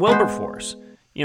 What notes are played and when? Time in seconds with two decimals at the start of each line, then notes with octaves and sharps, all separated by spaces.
0.07 G#3 B3 C5